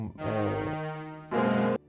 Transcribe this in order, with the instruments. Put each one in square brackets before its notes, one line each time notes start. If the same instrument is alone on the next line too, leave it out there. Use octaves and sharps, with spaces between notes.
[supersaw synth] D#3
[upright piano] F#2 A#3 C4 [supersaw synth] B2 G#3